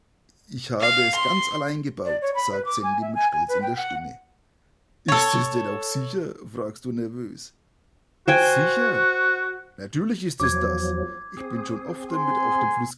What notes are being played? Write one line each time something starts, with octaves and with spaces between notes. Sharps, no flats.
F5
C6
D5
C#5
B5
B4
D6
G#5
E5
G#5
G#5
B4
G5
F#5
A4 C#5
F#4 C5 G5 G#5
E2 F3 F#3 D6 G#6
C4 G#4
G#5 C6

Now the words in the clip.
ich habe es ganz allein gebaut, sagt Sandy mit Stolz in der Stimme. Ist es denn auch sicher? fragst du nervös. Sicher? Natürlich ist es das. Ich bin schon oft damit auf dem Fluss